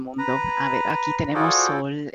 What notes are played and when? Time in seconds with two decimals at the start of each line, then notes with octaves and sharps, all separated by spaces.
0.18 B4 A#5
1.35 F4 F#4 G#4 A4 C5 D5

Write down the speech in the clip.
mundo. A ver, aquí tenemos sol,